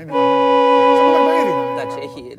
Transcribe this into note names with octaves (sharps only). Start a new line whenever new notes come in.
C#4 B4